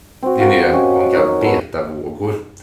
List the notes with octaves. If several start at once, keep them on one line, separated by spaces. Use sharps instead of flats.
C4 F#4
F#4 A#4 F5
C#4 G4 D#5
F#5
F#3 D#4 A#4 C#5
B3 A4 C6